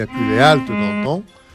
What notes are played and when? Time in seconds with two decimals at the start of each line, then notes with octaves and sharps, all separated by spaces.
0.12 C4
0.69 G#3